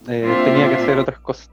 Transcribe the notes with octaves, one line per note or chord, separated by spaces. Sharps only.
A#2 C4 D4 F4 E5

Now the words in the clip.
Eh, tenía que hacer otras cosas.